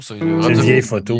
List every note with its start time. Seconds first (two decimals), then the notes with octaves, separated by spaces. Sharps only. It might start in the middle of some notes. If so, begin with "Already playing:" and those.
0.21 E3 A4
0.47 G#2
0.60 G#4